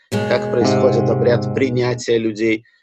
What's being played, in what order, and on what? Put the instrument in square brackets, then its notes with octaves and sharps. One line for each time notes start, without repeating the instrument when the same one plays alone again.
[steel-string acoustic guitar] D#2 B2 G#3
[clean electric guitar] G#2 C3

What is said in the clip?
как происходит обряд принятия людей